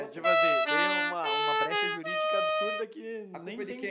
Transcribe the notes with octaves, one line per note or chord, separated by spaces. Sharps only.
E5
D4
A4
G#4
D#5